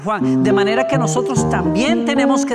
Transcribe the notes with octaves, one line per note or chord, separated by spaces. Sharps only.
C3
G4
E5
D#3
G4
D#2
D#4
A#3
C#4